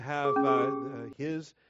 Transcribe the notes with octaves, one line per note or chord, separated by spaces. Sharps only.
G#4
C#4
G#4
G4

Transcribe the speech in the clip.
have uh, the, His,